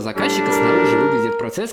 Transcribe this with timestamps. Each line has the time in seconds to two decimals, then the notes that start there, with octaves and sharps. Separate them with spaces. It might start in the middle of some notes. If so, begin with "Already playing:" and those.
0.16 A2 G3 D4
0.51 A#4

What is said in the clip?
заказчика снаружи выглядит процесс